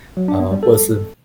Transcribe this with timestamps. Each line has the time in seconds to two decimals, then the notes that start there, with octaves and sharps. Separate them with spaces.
0.17 F#3
0.28 D4
0.40 B3
0.51 G3
0.63 A4